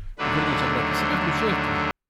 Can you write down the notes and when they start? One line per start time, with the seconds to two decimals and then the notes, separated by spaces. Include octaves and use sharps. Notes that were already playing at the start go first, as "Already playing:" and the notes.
0.18 D#2 D3 F#3 A3 D4 B4
0.90 C5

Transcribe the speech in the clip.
вернуть обратно себе, да. включая Крым.